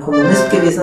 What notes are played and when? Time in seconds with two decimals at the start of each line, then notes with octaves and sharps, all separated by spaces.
0.13 D5
0.21 C3 C5
0.52 E3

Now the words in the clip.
Kommunist gewesen,